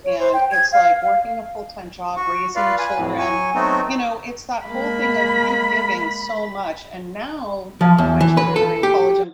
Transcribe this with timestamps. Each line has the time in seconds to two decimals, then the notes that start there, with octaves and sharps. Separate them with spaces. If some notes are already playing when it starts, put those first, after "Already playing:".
0.05 C#5
0.19 C5
0.33 G5
0.51 G#6
0.72 F5
1.01 F5
2.16 F#4 C#6
2.55 F4 B4 D5 F5
2.79 B4 G#5
2.97 F2 A2
3.19 F#3 G#5 C#6
3.54 F#3 A3 B3 C4 D#4 F#4
4.67 G#3 A#3 B5
7.81 F3
7.98 E2
8.20 E3
8.37 B4
8.56 A4
8.83 G4